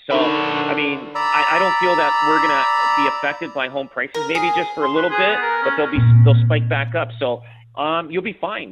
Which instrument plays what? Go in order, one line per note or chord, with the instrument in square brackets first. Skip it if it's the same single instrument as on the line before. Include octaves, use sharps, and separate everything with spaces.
[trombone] D3 [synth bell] D4 D#4 A#4 [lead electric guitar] B4 C#5
[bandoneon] D5 A#5 B5 E6
[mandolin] A#4
G#4
[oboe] C6
B4
G#4
B3
A#4
C#4
[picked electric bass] A#2 C4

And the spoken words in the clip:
So I mean, I, I don't feel that we're going to be affected by home prices. Maybe just for a little bit, but they'll be they'll spike back up. So um, you'll be fine.